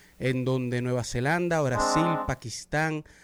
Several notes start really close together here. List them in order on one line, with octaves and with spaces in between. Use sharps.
G#3 D4 C4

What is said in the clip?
en donde Nueva Zelanda, Brasil, Pakistán,